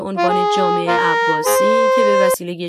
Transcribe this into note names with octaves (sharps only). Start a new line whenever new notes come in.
F4
G#4
F4 A#4
G#4 C5